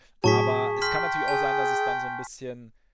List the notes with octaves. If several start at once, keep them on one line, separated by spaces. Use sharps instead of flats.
A2 F#3 G#4 A5 C#6 B6
G5 C6 F6 B6
G#4 G#5